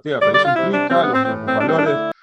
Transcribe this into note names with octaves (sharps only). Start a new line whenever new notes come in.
D3 G3 D5
D5
F4
C3 G3 E4
D4
C3 G3 C4
B3
C4
A2 E3 A3 C4
C4
A2 E3 G3 D4
C4
D4
E4
D3 A3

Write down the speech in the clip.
tierra. Y eso implica los, valores,